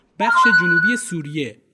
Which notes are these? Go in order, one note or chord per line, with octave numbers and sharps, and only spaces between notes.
A#5
F6
C6
F#6